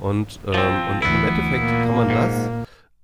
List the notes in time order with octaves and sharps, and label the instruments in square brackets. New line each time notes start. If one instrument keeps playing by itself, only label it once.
[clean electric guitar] F3 C4
[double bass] D2 E3 [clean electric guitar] B3 E4
[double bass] A#2 A#3
[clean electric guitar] G#2